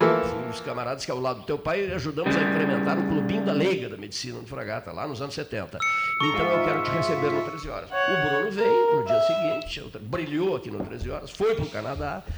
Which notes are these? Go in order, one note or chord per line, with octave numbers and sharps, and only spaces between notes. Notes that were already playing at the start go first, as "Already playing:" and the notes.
E3 F3 A3 A#3 A4 E5
C#3 G3
E6 C#7
A4 A#5 C#6
G#2 F4 E5
C#5 F#5
A#4
E5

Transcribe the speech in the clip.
fui um dos camaradas que ao lado do teu pai ajudamos a incrementar o clubinho da Leiga da Medicina de Fragata, lá nos anos 70. Então eu quero te receber no 13 horas. O Bruno veio no dia seguinte, brilhou aqui no 13 horas, foi para o Canadá,